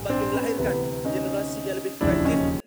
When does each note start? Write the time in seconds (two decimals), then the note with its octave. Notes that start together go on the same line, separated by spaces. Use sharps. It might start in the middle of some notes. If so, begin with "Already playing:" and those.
Already playing: A#1 G#2 G3
0.09 C4 D4
0.33 B3 C#4
0.57 D2 C3 E3 B3
1.05 C#4 D#4
2.01 E1 D#2 C#3 F3 D4 E4
2.25 C#4 D#4